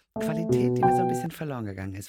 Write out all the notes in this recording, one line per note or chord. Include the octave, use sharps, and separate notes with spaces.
A3
B2
B2 G5